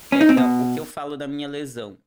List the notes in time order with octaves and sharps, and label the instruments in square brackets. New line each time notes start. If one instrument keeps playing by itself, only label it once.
[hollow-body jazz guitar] C#4
D#4
C4
B2